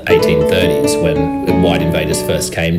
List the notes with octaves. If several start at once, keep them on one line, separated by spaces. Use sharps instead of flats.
A4
D3 A3 B4
A4
D4
D4
C#4
B2 F#3 A3 C#4
D4
D4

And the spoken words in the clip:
1830s when white invaders first came